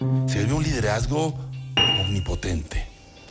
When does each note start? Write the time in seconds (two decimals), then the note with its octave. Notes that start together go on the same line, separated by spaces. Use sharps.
0.01 C3
1.77 F7